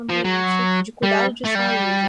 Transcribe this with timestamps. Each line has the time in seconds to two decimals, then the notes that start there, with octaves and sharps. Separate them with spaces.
0.10 F3
0.25 F#3
1.03 G3
1.44 A3
1.55 G3